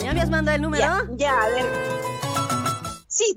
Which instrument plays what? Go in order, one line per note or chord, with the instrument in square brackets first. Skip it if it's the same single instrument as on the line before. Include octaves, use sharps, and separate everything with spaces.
[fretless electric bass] C2
[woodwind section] F#2 A2 C5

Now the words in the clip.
¿Ya me has mandado el número? Ya, ya, a ver. Sí,